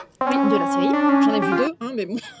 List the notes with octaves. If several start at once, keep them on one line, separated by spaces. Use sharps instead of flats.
C4
C#4
D4
C#4
G4
F4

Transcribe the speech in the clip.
Oui. de la série. J'en ai vu deux, hein, mais bon,